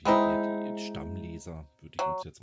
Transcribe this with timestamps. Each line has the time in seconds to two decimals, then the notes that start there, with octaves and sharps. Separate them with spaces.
0.05 G#3 B3 C4 D#4 E4
1.99 F#3